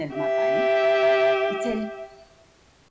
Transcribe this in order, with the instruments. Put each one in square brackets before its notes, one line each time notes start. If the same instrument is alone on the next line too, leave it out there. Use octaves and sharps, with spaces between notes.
[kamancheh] G4 E5